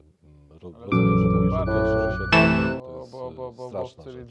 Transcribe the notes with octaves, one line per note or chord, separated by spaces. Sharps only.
A#1 F#2 E3 F#3 A4 D6
A2 F#6
C3 E3 A3 E7